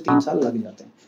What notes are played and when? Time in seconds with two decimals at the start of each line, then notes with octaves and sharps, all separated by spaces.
0.08 B2 F#3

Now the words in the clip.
तीन साल लग जाते हैं,